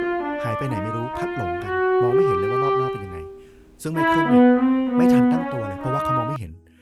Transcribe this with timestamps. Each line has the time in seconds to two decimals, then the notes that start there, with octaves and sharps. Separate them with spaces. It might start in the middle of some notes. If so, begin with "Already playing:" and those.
Already playing: F4
0.23 D4
0.70 D#4
1.16 F4
1.63 F#4
2.10 G4
3.96 E4
4.27 B3
4.59 C4
4.90 B3
5.36 C#4
5.83 D#4